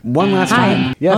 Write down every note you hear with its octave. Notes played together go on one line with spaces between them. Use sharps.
C#3
C3
C3
B2
C3